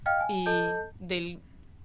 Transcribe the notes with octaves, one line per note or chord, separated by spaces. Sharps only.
D#5 F5 G5 F6
G#5
A4 D#5 A5 G6